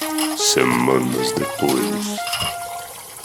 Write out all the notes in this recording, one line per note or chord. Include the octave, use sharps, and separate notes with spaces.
D#4
G#4
G#4
G3
A4
C#5
F5
G#3
F5